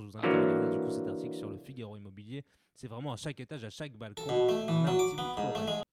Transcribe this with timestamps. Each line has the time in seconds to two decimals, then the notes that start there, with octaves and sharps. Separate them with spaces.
0.23 D3 E3 F#3 A#3
4.17 A4
4.29 B2
4.49 A3
4.68 E3
4.87 F#3
4.99 D6
5.18 B3
5.37 G#2
5.55 A3
5.68 G#3